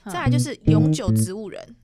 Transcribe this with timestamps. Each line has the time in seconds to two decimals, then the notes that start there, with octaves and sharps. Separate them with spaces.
0.26 B2
0.67 A2 D#3
1.08 A2